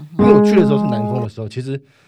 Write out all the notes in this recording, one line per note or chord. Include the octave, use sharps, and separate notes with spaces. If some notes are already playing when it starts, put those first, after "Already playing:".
G#3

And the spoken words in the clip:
因为我去的时候是南风的时候，其实